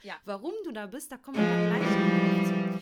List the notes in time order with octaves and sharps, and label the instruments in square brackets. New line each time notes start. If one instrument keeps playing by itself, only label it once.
[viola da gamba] F3 G#3
E3 F3 G3